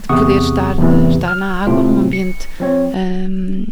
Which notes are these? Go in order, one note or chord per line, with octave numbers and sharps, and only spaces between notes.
E2 C3 G#4 F#5 C#6 D#6
E2 A2 C3 E3
F6
A2 C3 A3 C4 F4
C#7
F3 C4 C#5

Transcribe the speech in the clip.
de poder estar, uh, estar na água num ambiente um,